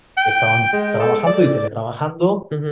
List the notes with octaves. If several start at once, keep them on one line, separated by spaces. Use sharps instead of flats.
G5
G#3
A4
D5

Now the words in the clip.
estaban trabajando y teletrabajando